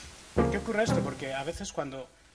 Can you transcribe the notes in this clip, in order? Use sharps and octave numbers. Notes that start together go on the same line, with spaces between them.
D2 C#3 F3 A#3
E2 B2 G3 C4